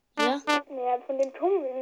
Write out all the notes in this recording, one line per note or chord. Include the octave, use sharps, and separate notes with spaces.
D4
D4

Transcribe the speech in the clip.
Ja? Ja, von dem Turm,